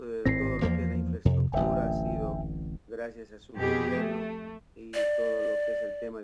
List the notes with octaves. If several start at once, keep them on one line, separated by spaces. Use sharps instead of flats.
G#1 A2 C4 A#6 C7
E2 F3 A#3
F2 C3
D1 A1 E5 G5 G#5
F2 B2 G4 G#4
A3
D5